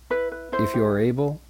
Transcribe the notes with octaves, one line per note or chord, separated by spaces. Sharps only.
E4 B4
B4
E4 C5
G4